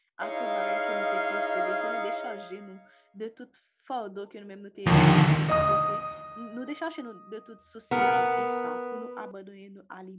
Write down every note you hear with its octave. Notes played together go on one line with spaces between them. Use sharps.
D#4 E4 G#4 C#5 D#5 F5
D#2 D3 D#3 F3
D#5 D#6
B3 A#4